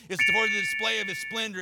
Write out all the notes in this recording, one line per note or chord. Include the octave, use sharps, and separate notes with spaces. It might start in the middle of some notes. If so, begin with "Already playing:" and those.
A6 C#7 D7 F7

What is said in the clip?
It's for the display of his splendor.